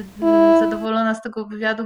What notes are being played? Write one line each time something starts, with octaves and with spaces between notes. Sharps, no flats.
E4